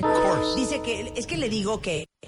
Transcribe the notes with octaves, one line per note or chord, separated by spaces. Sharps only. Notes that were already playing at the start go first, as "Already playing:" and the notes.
D#4 A4 B4